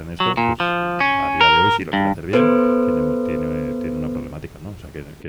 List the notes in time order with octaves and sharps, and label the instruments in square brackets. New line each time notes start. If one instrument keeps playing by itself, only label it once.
[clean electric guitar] F#3
A#2
F3
C#4
A#4
G2
[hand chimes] B3 A4 B4 C5